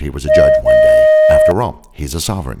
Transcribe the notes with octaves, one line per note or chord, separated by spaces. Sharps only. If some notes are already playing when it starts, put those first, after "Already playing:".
D#5
D#5